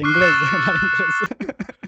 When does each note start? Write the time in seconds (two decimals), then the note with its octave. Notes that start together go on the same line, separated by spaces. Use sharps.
0.03 C#6 D6 F6 F#6 C7
0.21 C#6 E6 A6 C#7 E7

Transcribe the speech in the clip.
engleză, la engleză.